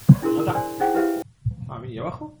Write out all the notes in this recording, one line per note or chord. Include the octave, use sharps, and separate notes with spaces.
D4 E4 G#4 A#4 C6
A#4
C5 D5 G#5 C6
D#4 E4 G#4 C5 F#5 G5
E4 G4 B4 C5 E5 F5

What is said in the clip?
¿Se nota? Ah, ¿y abajo?